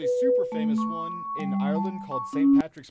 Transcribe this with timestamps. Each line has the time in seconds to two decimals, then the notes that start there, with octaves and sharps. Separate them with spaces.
0.02 B4
0.52 A3
0.78 C#6
1.39 G3
1.75 A5
2.12 C#6
2.33 C#4